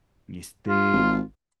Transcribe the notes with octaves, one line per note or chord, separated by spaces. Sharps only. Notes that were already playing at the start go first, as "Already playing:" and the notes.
F4
G#1